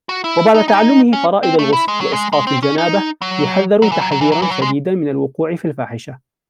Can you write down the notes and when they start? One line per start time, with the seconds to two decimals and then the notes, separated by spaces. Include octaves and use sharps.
0.09 F#4
0.24 E4
0.54 D#4
0.68 D#4
1.13 C#4
1.43 C4
1.59 A3
1.73 E4
1.88 G#3
2.01 F#3
2.13 G#3
2.33 G#3
2.47 C4
2.63 C#4
2.78 D#4
3.22 F#3
3.82 F#3
3.92 E3
4.01 F#3
4.11 F#3
4.21 E3
4.32 F#3
4.42 E3
4.51 F#3
4.62 G#3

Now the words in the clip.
وبعد تعلمه فرائض الغسل وإسقاط الجنابة يحذر تحذيرا شديدا من الوقوع في الفاحشة.